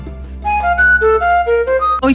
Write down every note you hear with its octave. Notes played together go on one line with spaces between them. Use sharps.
G#5
F5
F#6
A4
F5
A#4
C5
D#6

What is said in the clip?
Hoy